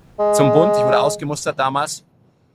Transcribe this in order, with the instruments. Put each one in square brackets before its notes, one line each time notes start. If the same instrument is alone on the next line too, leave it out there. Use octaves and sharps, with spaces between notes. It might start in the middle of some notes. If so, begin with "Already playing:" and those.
[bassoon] G#3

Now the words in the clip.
zum Bund. Ich wurde ausgemustert damals.